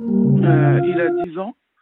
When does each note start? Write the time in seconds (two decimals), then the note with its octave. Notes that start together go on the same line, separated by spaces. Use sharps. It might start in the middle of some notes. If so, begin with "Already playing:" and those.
Already playing: A#3
0.08 G3
0.24 C#3
0.39 C#3 F4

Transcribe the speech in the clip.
Il a 10 ans.